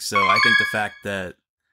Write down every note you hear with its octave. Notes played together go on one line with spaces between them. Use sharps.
C#6
C6
D6
C#7
G#6